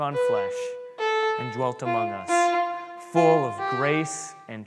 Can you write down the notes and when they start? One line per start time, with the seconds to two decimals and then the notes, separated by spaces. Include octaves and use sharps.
0.13 B4
1.00 A4
1.86 F4
2.29 F4
3.16 F4
3.59 G4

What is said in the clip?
on flesh and dwelt among us, full of grace and